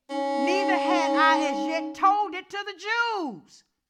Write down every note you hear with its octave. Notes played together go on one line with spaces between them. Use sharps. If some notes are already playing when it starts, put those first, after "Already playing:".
C#4 D#4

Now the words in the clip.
neither had I as yet told it to the Jews,